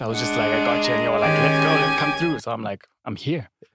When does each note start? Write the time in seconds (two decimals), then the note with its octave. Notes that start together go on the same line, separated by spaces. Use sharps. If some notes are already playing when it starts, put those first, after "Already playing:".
0.13 G#3 D4 F#5
0.84 A#5
1.22 D#3 C#4 G4 G5 G#5 D6